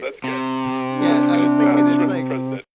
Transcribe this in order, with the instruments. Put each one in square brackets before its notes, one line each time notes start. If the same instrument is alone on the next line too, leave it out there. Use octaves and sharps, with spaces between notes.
[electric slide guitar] C3
[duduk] D4